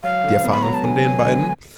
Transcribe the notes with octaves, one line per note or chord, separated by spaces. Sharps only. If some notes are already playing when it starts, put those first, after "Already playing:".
F#3 F5
D3
B3
B5
F#3 A#5
A5
D3 G#5
F#3
D3